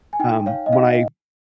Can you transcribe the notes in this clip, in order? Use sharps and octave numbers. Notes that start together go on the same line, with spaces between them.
G#5
D#4 G5
C#5 F5
D#5
D#4 F5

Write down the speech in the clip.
um when i